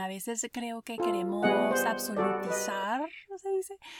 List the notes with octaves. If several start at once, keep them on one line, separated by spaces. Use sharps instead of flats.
F4 A4
G3 B3 G#4 D#5 F#5
C5
G3 F#4 A4 D5
B4 D#5